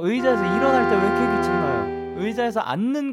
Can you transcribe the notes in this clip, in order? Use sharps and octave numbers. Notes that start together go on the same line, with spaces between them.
E2 F4 G4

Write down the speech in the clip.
의자에서 일어날 때왜 이렇게 귀찮아요? 의자에서 앉는